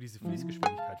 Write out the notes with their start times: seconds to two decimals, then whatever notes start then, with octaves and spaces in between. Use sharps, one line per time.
0.25 F3 E4
0.63 G#3 G#5
0.78 F5 A5